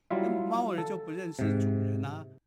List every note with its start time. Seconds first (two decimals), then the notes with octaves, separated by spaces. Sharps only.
0.11 F#3 G3 E4 F4 E5
0.78 A4
1.39 G#2 C3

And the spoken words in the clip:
那猫儿就不认识主人啊，